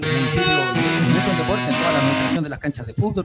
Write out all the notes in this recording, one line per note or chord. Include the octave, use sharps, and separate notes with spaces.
A#4 G5
F#4
E3 B3
B2
C4 D#4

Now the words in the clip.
Los municipios invierten mucho en deporte, en toda la administración de las canchas de fútbol,